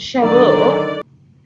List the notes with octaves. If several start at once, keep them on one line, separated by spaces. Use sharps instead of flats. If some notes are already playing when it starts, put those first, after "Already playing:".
D3 D#3 F#3 D5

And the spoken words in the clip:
show up